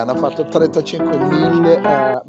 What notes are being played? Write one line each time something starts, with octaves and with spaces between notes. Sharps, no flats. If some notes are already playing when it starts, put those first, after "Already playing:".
Already playing: A1 A2 G#3
E3 E4
G1 G2 D3
E3 E4
E3 E4
F#3 F#4
F3 F4
C2 B2 F#3 G#3 B3 F#4
G3 G4
G#3 G#4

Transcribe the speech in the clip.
hanno fatto 35.000 uh,